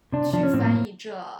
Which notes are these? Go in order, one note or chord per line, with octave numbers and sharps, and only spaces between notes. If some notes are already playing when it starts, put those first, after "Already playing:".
C3 D4
F3 D4
C#4
A2 C4
A#3